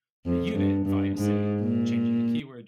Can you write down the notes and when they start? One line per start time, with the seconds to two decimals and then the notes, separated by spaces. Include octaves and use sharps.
0.26 F2
0.55 G2
0.86 G2
1.16 G#2
1.61 A#2